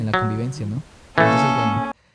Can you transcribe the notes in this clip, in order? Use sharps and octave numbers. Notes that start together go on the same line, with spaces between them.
F#3
E3 A3 A#3 C#4 A4